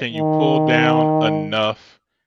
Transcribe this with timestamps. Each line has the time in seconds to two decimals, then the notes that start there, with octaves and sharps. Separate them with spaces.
0.13 D#3